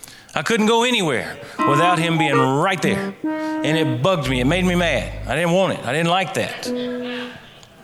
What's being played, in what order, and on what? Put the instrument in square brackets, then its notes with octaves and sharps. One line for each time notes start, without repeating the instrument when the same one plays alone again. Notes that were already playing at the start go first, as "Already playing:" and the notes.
[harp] D#4 E4 [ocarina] C6
[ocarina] G#5
[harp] A#4 [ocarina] D6
[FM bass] G3
D#4
G#1
[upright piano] B3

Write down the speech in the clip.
I couldn't go anywhere without Him being right there. And it bugged me. It made me mad. I didn't want it. I didn't like that.